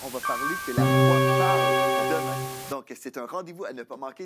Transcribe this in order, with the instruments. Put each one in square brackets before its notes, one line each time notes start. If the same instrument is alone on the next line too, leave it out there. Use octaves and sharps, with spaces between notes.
[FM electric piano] C#6 D6 G6
[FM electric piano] C3 [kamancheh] G4 C#5